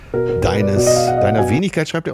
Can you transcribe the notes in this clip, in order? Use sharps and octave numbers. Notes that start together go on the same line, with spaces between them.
B2 A#4
A#4
B4
D5
B2 D5
D#5
F5
F#5
D#5
F#5
B2 G#5